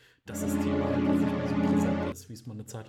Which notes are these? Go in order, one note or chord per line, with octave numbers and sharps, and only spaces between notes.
F2 G#3 C#4 D4